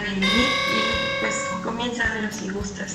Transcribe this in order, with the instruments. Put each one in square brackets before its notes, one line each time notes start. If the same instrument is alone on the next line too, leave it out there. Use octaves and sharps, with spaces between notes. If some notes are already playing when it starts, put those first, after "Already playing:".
[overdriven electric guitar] C5 C#5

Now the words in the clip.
bienvenida y pues comienza a ver si gustas.